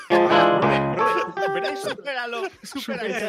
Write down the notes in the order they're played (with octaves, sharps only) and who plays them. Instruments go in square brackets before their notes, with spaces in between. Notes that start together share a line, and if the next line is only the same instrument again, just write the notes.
[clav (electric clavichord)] F3 G#3 A5
E3 G#3 D4 E4 F4
C#2 C#3 G#3
A4 C#5
G4